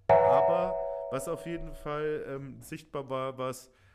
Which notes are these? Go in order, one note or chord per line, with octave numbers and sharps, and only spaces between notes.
B4 C#5 E5 F#5 G#5 A#5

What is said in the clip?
aber was auf jeden Fall ähm, sichtbar war, war es,